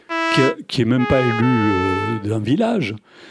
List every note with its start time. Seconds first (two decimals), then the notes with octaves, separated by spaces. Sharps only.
0.10 E4
0.99 G#4
1.42 A4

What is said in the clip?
qui n'est même pas élu euh, d'un village,